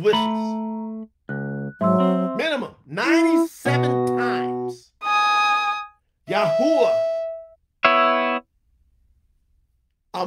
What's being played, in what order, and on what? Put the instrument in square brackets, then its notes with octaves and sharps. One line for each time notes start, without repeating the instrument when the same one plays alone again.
[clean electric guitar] A3 B5 [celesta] A#5
[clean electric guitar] C#2 [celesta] F#6
[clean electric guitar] G#2 [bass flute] F#3 [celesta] E5 C6 E6
[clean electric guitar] C4
[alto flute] E4
[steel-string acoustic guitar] B2 F#4
[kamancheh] G#5 D#6
[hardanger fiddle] E5
[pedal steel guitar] B3 E4 C#5 E5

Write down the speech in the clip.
wishes. Minimum 97 times. Yahuwah a